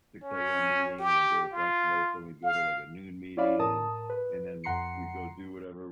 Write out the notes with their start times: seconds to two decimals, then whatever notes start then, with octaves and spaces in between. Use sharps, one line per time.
0.23 C#4
0.99 G4
1.53 F4
2.43 F5
3.37 C#4 E4 C#5 D5 F5 B5
3.59 A2 A#4 A5 D#6
4.10 B4
4.64 F2 F#5 A#5 C6 C7 C#7